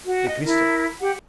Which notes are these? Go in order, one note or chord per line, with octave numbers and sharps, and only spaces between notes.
F#4
D#5
E4 A#4
G4 F#5